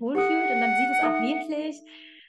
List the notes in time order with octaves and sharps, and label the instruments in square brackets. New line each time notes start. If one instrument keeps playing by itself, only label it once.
[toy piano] G4 A4 [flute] F#5
[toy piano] D#4 A4 E5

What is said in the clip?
wohlfühlt und dann sieht es auch wirklich,